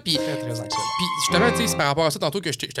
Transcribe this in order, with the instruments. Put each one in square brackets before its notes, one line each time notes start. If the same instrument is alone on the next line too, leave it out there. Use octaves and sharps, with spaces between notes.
[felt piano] D#4 C5
[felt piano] A5 [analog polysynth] C6 C#6
[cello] F2 E3 [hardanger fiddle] G4 C5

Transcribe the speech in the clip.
Puis Très, très anxiogène. Puis justement, tu sais, c'est par rapport à ça, tantôt que je te, je te